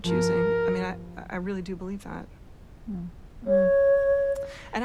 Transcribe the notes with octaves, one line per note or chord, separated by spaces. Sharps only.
G2 F3 A#4
C#5